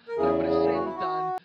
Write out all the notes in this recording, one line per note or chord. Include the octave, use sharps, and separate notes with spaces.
A#4
E2 C#3 E3 G#4
G#4
G#4
F#4
E4
F#4